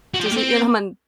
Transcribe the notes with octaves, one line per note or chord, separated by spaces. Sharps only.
F#4
F3
G4
A#3
C4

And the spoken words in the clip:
就是因为他们。